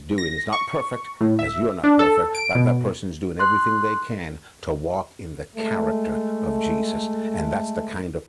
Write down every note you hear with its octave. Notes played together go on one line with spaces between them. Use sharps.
A#6
C#6
A2
E5
D4
A4
D7
B2
C6 F#6
G#3 A3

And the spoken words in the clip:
doing, is not perfect as you're not perfect, but that person is doing everything they can to walk in the character of Jesus. And that's the kind of